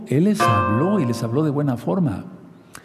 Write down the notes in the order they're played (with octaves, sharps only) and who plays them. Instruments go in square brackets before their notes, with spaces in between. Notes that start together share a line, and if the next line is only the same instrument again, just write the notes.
[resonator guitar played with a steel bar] A#2 C5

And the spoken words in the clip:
Él les habló y les habló de buena forma.